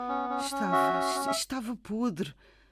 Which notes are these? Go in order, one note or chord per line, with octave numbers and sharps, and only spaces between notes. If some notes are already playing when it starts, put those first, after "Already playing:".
Already playing: B3
C#4
C#4
C#4
F#4 E5
C#4
C#4
E5